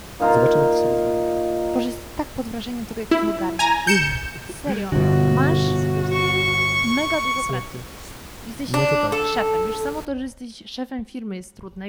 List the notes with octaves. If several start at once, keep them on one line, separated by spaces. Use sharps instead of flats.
A#2 D#4 F4 A#5
E4
G#5 A#5
G6 C#7 E7
G1 B2 D3 F#4
C#6
D4
A4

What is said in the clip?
Zobaczymy, jak to się rozwinie. Boże, jestem tak pod wrażeniem tego, jak ty ogarniasz. Serio. Masz mega dużo Słodkie. pracy. Jesteś no to tak. szefem. Już samo to, że jesteś szefem firmy jest trudne.